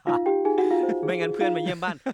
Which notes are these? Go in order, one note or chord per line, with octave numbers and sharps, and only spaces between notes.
D#4 F4 F5
D#4 G4 G5
D#4 G#4 G#5
F#4 F#5
D#4
F4 F5
C5
G#4
G#4
D#4 F4 F5